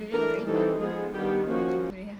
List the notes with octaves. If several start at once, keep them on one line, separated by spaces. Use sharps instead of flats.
E3 A3 D4 A#4
E3 G3 C4 D#4 A4
F3 G#3 B3 G#4
D#3 G3 B3 D4 G4
F3 A#3 C#4 F#4